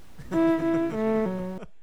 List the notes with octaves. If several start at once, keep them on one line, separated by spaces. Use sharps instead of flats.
E4
E4
A3
F#3